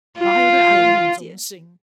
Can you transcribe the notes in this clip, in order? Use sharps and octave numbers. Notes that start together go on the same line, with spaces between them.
F4